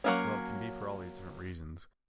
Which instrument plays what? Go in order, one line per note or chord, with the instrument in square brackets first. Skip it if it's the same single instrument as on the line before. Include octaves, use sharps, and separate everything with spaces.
[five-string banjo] F#3 A#3 C#4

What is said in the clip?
Well, it can be for all these different reasons.